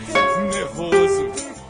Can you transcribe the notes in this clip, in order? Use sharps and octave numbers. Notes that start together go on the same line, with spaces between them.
C#5
G4